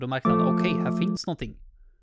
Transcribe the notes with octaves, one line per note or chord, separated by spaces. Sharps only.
F3 A3 D6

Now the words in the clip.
då märkte han att okej, här finns någonting